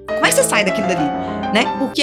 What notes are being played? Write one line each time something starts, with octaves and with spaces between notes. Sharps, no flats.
A3 D#5
E3
A3
F3 D#5
C#4 E5
F3 F5
C#4 F#5
F#2
G#3
C4 G5
G3
A5
G3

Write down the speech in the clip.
Como é que você sai daquilo dali? Né? Porque